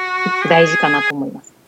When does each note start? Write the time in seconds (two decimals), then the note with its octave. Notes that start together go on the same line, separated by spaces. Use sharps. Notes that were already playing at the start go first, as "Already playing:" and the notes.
Already playing: F#4
0.42 G#4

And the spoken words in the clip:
すごく大事かなと思います。